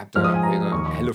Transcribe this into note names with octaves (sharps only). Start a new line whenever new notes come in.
G#2 F3 F6
D#6
G#5
A#5
D#2 D#3 C#6
C#6